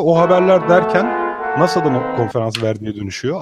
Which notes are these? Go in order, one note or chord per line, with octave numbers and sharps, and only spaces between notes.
F3 A3 E4 F#4 A#4
B2 A3
G#3 B3 F4
A#3 F#4 A4
D#3 A#3 C4 A#4 B4